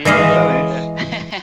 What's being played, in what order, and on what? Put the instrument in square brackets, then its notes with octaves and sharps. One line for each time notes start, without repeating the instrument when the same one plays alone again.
[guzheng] E3 G#3 D#5 F5